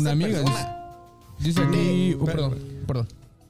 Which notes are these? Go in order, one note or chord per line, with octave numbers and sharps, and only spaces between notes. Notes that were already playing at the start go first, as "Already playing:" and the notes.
F4
C#3